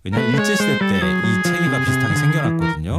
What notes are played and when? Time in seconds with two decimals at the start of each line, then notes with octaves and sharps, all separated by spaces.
0.13 A#4
0.17 A3 B4
0.34 A3
0.38 G#3 C#5
0.60 G#3 C5
0.81 G3 A4
0.92 A4
1.02 F#3 G#4
1.23 F#3
1.45 F3
1.66 C3
1.87 C3
2.10 D#3
2.16 D3
2.44 E3
2.61 A#4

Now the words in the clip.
왜냐하면 일제 시대 때 이 체계가 비슷하게 생겨났거든요.